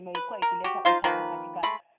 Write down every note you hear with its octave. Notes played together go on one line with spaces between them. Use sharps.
B4
A#4
F#4 G4
D#4 F4 C5 F5
D#3 F3 A#3 B4
G#3 A3 B5